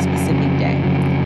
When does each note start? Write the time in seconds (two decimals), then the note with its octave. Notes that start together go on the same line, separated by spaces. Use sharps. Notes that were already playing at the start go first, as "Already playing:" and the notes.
Already playing: F2 C#3 F#3
0.30 F2 C#3 F#3
0.84 F2 C#3 F#3